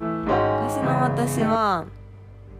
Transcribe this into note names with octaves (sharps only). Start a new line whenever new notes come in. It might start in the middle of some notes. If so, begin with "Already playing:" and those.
Already playing: E3 A3 E4
G#2 D#3 G#3 C#4 F#4
E2 C#3 G#3
D#3 A3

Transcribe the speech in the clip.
昔の私は